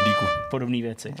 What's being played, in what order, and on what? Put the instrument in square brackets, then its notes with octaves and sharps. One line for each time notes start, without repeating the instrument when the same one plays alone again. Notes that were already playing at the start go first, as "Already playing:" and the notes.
Already playing: [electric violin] D5